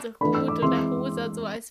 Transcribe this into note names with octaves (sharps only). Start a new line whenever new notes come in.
E3 A3 D4 B5
E6
D6
E3 G#3 C4 C6